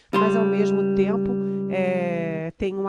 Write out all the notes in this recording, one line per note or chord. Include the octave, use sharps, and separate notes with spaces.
C#2 G3 C6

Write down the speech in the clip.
mas ao mesmo tempo é, tem um